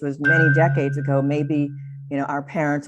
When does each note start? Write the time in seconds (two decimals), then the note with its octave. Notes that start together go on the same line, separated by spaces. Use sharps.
0.24 C#3 F#6 G6